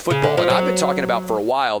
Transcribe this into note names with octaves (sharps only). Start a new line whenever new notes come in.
C#3
D3
F3
F#3